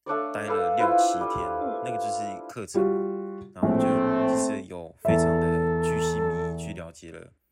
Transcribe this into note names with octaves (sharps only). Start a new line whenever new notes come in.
A3 D4 C#5 D5
A4 B4 D5 F5
E4 F4 B4 C5
G3
G3 F4 F#4
A#1 A2 A3 C4
E2 A4 E5